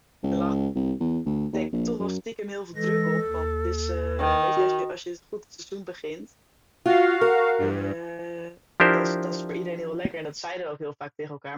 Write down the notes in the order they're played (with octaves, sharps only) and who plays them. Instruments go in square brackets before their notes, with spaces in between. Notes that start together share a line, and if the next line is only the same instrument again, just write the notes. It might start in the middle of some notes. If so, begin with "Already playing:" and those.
[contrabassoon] C#2
C2
E2
D2
D#2
A#1
F#2
[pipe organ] E3 G#3 A#6 [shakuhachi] A4
[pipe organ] D#2
[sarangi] D#3
[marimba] F#4
[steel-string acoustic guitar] F4 [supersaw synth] F#4 F5
[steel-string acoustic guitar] A#4
[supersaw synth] G2
[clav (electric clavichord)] F3 D4 E4 G4 A#4 C5